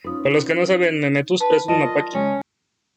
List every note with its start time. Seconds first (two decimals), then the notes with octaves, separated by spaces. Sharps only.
0.04 C#4 D#4 F4 B4 D#6
1.41 B4 A5
1.68 F4 A#4 D5 D#5 A5
2.14 C#3 G#3 C#4 G5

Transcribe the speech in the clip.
Para los que no saben, Memetustra es un mapache.